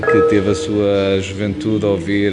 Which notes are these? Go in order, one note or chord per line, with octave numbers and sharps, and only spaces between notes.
A#4 D5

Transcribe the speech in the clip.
Que teve a sua juventude a ouvir